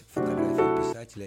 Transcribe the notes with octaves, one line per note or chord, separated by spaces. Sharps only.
C3 F#3 A3 C4 D4 F#4
E4
F#4 A4